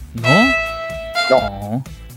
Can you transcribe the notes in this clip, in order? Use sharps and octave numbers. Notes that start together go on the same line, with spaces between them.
E5
F5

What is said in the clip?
¿No? No.